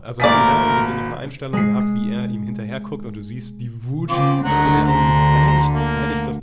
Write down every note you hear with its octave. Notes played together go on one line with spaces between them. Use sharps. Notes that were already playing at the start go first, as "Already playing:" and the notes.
G#1 A3 A#3 G#4 A#4 D5 B6
G#3 C7
C#3 C4 F4 D6
D2 D3 D#3 F#5 A#5
C5 A#5
A#3